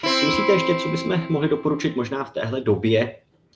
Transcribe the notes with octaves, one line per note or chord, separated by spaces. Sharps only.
C4 E4